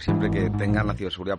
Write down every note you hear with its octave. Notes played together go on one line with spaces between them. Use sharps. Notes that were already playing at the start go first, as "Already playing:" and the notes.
G#2 E3
G#1
G#2
G#2
A#1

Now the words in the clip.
siempre que tengan la ciberseguridad